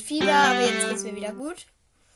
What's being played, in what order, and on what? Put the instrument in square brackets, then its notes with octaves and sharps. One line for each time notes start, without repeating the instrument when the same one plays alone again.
[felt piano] G3 [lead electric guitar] C4
[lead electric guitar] B3
A3